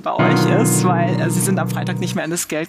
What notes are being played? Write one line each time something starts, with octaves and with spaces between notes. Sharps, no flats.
B1 D3 D#3 F4 F#5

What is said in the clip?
bei euch ist, weil äh, sie sind am Freitag nicht mehr an das Geld